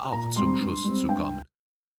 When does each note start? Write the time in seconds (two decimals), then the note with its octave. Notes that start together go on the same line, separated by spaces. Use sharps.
0.12 A#2 A#5
0.36 G3 C4 C6
0.60 G2
0.84 G3 C4
1.09 G2 G5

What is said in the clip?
auch zum Schuss zu kommen.